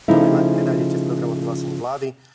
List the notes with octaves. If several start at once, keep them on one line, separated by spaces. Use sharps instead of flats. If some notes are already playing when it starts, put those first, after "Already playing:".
C#3 F3 A3 D#4 E4